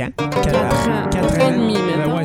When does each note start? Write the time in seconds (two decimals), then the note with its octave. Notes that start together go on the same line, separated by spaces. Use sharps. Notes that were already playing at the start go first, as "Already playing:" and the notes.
0.19 D3 A#3
0.32 C4
0.36 G3 B3
0.53 F#2 C4
0.71 A#3 C#4
0.88 D3
1.06 G3
1.22 D#3 C#4
1.40 F#3 C4
1.58 G#2
1.75 G#2 A#3
1.92 D#3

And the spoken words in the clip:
ans. 4 ans, Quatre 4 ans et demi, Euh, mettons. ouais,